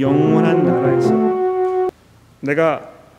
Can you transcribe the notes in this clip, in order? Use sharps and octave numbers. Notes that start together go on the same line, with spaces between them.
C3 F#4
A3
F3
C4 F#4
C3 F4
A3 F#4